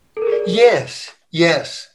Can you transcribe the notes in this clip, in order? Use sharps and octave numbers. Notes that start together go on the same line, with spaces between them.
A4
A#4
G#4
D5